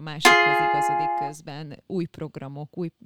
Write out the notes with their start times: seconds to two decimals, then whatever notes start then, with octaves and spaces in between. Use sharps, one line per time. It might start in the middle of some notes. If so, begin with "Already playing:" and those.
0.25 F4 G#4